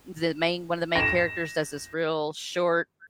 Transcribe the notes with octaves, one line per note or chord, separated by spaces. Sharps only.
A#6 E7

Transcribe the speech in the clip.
The main one of the main characters does this real short